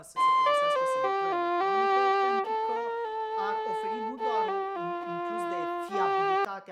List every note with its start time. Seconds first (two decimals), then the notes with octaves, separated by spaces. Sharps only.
0.17 C6
0.46 D5
0.75 C5
1.04 G4
1.32 F4
1.61 G4
2.47 A4
2.76 A#4
3.05 A4
4.19 A4
4.48 G4
4.76 F4
5.05 F4
5.91 G4